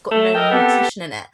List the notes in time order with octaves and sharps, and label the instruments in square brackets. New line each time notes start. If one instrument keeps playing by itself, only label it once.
[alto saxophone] A3
[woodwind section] A4 A#4 D#5 [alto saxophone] G5
[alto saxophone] B3 [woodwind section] C4 G4 A4